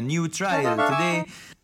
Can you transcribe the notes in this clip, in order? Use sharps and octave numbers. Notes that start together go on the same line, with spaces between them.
C#4 A5
F4 A4 D#5
D4 A4 E5 F5 C#6
E5 G#5 C#6 D6 E6
D#4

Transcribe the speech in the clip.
new trial today